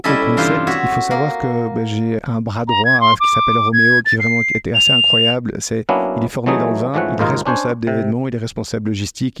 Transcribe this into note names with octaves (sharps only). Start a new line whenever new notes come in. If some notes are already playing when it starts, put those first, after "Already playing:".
G3 C#4 E4 A4 D#5 E5
G2 C3 E3 F4 C5
F#4 C#5 E5
A#3
A#5
G#6
C6
D6
G#6
A6
C7
F7
F#3 A#3 B3 C#4 D4 E4
E3 F#3 A3 D#4 G#4
G#2 E3 F3 A3 C#4 F#5
D#2 G#2 A#3 D#4 F4 A#4
C#4 D4 C5 C#5 G#5
C3